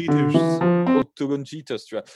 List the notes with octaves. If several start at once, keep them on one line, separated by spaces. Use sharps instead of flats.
D3
E3
F3
C4